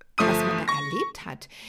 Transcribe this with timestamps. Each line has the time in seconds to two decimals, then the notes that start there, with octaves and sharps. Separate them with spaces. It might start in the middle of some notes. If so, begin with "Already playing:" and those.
0.18 G1 F3 A3 D#6 D#7
0.68 C#6 A#6